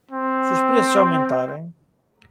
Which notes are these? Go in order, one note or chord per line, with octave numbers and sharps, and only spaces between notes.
C4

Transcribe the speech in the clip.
Se os preços aumentarem,